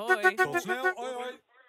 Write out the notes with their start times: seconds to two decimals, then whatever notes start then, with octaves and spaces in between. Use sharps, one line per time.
0.08 F#4
0.23 F#4
0.38 F#4
0.53 F4
0.67 F#4
0.83 F#4